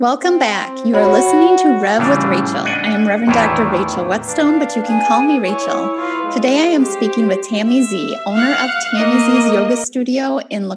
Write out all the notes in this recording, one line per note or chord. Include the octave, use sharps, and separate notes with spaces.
C4
F#4 C#5 B5
A2 C#3 E3 G3 D4
D4 D#5 F#5 G#5
E2 A2 D#3 E3 E4 F4
D4 B4 F5
G#4 B4 G#5
E4 C#5
F4 B4
G#3
G4 C5
E5
F5 F#5
A#3 D#5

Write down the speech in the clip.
Welcome back. You are listening to Rev with Rachel. I am Reverend Dr. Rachel Wetzsteon, but you can call me Rachel. Today I am speaking with Tammy Z, owner of Tammy Z's Yoga Studio in La